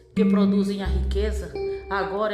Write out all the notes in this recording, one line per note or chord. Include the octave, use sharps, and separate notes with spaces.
G3
C2
G4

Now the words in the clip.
que produzem a riqueza, agora